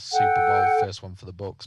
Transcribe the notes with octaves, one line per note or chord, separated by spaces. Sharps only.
A4 F#5 G5